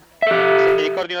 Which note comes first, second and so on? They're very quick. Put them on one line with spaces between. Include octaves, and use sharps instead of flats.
E5 A4 G4